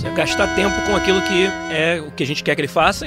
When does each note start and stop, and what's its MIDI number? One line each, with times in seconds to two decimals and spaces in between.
0.05 1.86 64
0.29 1.83 78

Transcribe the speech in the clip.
Você gastar tempo com aquilo que é o que a gente quer que ele faça